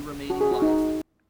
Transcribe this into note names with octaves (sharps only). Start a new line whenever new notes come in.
F#4
G#4
F#4
D#4